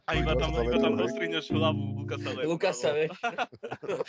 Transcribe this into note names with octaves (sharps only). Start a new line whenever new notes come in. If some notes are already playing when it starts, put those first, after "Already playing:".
A#1 C#3 E3 F5 C7
A#3 C4 G#4 E5
G#2 C3 G#3 D4 F4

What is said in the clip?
A iba tam, iba tam dostrihneš hlavu Lukasa. Lukasa, vieš.